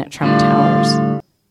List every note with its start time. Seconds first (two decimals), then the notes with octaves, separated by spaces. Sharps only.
0.23 A2 D3 G3 F4